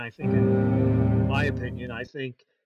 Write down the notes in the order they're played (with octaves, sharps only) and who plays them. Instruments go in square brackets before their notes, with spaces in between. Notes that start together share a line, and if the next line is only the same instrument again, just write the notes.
[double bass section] D#2 A2 C3 G3